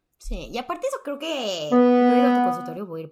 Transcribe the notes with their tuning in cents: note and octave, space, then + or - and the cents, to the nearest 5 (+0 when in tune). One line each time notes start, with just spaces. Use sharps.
B3 -5